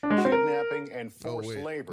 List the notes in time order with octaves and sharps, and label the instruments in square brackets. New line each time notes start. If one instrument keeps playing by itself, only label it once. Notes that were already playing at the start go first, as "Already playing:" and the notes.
[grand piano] D4
G#3
F#4
C4
A#4